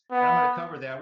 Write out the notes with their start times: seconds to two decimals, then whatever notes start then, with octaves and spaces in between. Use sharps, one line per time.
0.12 B3